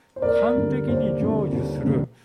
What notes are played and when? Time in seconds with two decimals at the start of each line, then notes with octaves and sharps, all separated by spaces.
0.16 C5
0.22 D#2 A#4 D5
0.55 D3 G3
0.88 D#2 C5
1.20 D3 G3
1.52 D#2
1.84 D3 G3